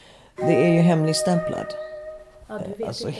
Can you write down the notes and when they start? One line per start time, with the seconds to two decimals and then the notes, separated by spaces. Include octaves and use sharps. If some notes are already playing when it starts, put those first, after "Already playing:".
0.38 F#4 D#5 G5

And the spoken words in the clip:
det är ju hemligstämplad. Ja, vet Alltså inte.